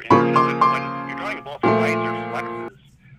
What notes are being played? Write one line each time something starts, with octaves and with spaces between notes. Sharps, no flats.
C#3 F3 A#3 B5 C#6
C6 D6
C6 D6
A#2 F3 A3